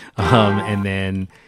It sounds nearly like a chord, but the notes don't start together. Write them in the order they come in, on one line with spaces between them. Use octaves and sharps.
A#3 G4 F3